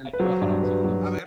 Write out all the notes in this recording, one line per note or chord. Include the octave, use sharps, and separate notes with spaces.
B4
F#3 C5
G2
G2 B4
F#3